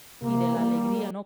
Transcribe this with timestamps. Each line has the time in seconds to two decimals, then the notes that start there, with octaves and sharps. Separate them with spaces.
0.22 C3 A#3
0.56 G3 A#3